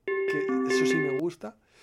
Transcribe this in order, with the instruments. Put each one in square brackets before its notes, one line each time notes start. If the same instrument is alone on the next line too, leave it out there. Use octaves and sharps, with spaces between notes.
[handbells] G4
G4
C4
G4
G4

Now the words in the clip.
que eso sí me gusta,